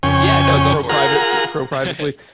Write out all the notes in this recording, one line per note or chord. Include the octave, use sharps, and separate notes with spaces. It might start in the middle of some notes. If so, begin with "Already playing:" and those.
F2 C#3 C#4 G5 G#5 C#6
F4 G#4 A#4 F#5 A#5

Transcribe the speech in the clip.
Yeah, no, or go pro for private, it. Pro private police.